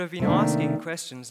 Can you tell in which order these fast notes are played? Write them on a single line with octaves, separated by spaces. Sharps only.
C3 A3 A#3 D4 D#3